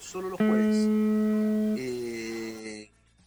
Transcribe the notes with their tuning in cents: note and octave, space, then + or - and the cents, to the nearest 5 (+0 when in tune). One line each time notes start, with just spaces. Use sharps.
A3 -45